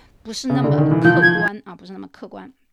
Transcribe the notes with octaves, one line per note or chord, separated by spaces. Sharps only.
C#3
D3
D#3
E3
F3 G6
G#6